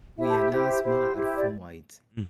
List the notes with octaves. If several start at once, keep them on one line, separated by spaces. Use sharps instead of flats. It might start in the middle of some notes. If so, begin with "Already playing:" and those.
E4 G4 C5 E5
A5
E5
E4 G4 C5
E4 G4 C5
E4 G4 C5
E5
D5